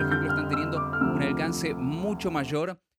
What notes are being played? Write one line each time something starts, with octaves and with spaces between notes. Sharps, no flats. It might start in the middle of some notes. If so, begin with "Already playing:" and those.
Already playing: F2 D3 G3 F6 G6
G6
F6
E6
D6
F6
D2 C3 F3 E6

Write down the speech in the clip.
ejemplo, están teniendo un alcance mucho mayor